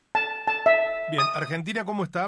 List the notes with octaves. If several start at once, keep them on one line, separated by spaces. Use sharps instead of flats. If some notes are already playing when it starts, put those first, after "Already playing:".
A5
A5
E5
D#6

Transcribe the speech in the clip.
Bien, Argentina, ¿cómo está?